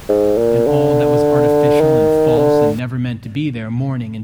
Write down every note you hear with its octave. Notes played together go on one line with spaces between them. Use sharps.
G#2
A#2
D3
D#3
D3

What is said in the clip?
and all that was artificial and false and never meant to be there, mourning and